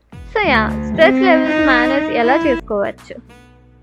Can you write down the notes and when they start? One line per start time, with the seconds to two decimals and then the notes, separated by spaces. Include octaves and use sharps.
0.45 D2
0.98 C4
1.47 D#4
2.21 E4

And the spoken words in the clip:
So yeah stress levels manage ఎలా చేసుకోవచ్చు?